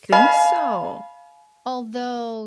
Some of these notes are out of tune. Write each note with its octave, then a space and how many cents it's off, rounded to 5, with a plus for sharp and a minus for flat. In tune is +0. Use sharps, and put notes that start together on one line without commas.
F5 +0 G#5 +40 B5 -10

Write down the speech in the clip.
think so. Although